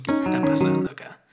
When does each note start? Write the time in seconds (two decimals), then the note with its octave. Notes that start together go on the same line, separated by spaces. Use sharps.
0.09 C#4 D#4
0.26 F#3 D#4
0.43 D#3 C#4
0.60 D#3 F#3